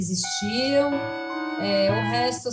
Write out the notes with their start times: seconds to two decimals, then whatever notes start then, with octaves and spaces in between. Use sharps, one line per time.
0.24 F#5 G5
0.92 D4 E4 C#5
1.30 D#4 C6
1.89 A#2 E4 G#5 B5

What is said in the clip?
existiam é, o resto,